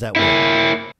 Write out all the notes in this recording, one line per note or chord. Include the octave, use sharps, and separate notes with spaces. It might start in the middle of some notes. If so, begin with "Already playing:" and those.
A#3 E4